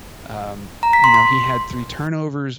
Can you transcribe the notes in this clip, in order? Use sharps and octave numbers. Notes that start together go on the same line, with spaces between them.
A#5
B6
C6
C6